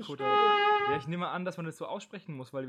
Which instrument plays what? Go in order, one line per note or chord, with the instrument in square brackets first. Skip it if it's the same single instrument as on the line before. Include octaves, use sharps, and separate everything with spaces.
[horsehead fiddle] G#4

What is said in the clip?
Cutter. Ja, ich nehme an, dass man das so aussprechen muss, weil